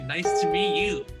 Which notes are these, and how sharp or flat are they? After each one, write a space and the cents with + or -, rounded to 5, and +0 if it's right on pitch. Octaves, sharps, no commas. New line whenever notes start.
G#4 +0 G5 +0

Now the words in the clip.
Nice to meet you.